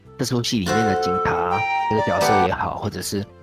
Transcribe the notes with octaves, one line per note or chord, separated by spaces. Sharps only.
F4 F#4 A4 C5
G5 A#5
D5
A3 B3 G4 F#5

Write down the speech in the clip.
这出戏里面的警察这个角色也好，或者是